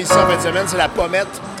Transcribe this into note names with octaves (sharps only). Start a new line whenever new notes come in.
G#1 C#5 D#6